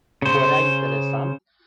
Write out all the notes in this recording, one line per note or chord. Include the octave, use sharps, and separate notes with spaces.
C#3 C5